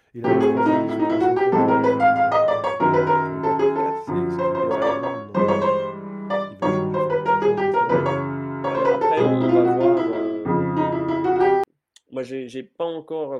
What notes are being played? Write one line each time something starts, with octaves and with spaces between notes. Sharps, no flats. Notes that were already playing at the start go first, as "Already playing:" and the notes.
A2 F#3 A3 C4 G4
G#4
A#4
D#4
E4
E4
D#4
E4
F#4
G4
A2 E3 G#3 C4 A4
A#4
B4
F5
F5
D#5
D5
C#5
F#2 D#3 F#3 A#4
B4
A#4
A4
G#4
A4
F#2 D3 F3
C5
C5
C#5
D5
C#5
C#5
G2 E3 G#3 C5
C#5
C5
D5
G2 D#3 F#3 C#5
C5
B4
A#4
G#4
G4
A#4
F#2 C#3 E3 B4
C#5
C#5
C5
B4
A4
B2 G#3 C4 G#4
E4
F4
F#4
F4
E4
E4
F2 C#3 F3
D#4
E4
E4
F#4
F#4
G4